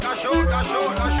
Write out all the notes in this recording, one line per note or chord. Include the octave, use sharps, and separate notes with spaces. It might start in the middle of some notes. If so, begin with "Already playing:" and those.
E4
F3
G4
G3
D4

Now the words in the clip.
dash out, dash out, dash